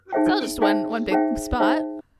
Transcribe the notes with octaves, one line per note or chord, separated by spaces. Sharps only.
D#4 G#4 C5 E5 G5
D#4 G#4 C5 E5 G5
D#4 G#4 C5 E5 G5
D#4 G#4 C5 E5 G5